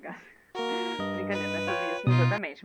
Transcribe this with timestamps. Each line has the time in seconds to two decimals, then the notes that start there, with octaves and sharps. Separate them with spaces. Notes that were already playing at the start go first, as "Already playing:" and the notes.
0.55 A#3 F#4 A#4
0.99 G2 D#5
1.32 B4
1.67 F4 C#5 G5
2.07 B2 D#4 F4 D#6